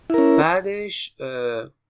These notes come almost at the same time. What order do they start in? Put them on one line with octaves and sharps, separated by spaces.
E4 A#4 C#4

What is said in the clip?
بعدش